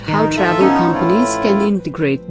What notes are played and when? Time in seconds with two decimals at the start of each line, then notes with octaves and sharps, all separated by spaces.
0.08 D#3 D#4
0.37 F4 A4 E5
0.61 F3 B3 C#4 D#4
0.92 A2 E4 F4